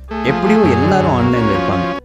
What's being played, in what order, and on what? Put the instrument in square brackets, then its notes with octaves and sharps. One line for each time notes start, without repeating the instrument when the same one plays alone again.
[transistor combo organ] A3 [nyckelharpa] G#4
[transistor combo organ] F3
A3
F#2
D3
F#2
[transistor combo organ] A#3 [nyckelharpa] F#4
[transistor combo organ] C#4
F3
C#4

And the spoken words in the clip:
எப்படியும் எல்லாரும் ஆன்லைனில் இருப்பாங்க.